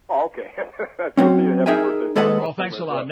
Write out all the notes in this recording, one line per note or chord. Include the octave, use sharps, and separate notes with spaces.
F#3 C4 C#4
D#4 G#4 A#4 E5 G5 G#5
D#2 G#3 A4 B4 D#5 F#5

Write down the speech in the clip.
Oh, okay. I was going to sing a happy birthday song. Well, thanks a lot.